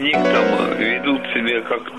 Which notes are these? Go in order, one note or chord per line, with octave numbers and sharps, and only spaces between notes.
F#3 B3 D4 F#4 E5 F#5
B4 C#5
A#4 C5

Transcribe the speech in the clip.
них там ведут себя как